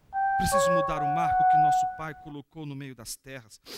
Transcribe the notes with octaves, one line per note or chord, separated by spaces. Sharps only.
G5
C#5
F#5